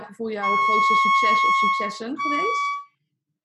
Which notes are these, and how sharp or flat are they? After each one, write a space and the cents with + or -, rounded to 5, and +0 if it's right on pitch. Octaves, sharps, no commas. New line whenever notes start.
C#6 -20
C#6 +45